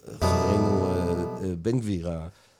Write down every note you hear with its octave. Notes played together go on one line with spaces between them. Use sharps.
C2 F2 B2 F3 F#3 B3 A4